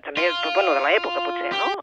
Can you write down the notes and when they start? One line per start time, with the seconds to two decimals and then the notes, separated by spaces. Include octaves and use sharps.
0.17 F4
1.52 G4